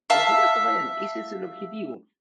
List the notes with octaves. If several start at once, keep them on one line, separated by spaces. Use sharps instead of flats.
E5 F5 A5